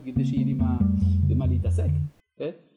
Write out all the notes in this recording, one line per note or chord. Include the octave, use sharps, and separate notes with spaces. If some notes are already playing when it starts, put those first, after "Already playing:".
C#3 A#3 C4
C#3 A3 B3
A#3
F2 A3 B3
F2 G3 A3
F2
C#3
F2
F2
D3